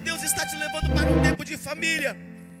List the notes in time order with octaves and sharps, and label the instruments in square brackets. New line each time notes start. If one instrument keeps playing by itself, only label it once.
[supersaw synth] G5
[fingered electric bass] D2 [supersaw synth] D#3 E3 C4